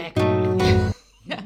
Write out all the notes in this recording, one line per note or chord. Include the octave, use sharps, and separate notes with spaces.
G2 A#2 F#3 A3 A#3 D#4
G#1 F2 F#4 B4